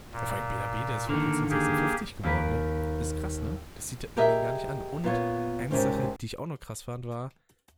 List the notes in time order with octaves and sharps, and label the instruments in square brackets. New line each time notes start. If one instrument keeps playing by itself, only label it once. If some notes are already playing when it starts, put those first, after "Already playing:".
[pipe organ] A#2
[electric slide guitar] D3 D#3 [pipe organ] A#3
[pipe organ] A#3 G4 G#4
[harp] D#2 A#3 B4 A#5 B6
[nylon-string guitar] G4 G#4 A#4 D#5 E5
A#2 B3 F4 C#5
G#2 C3 D#3 C4 C#4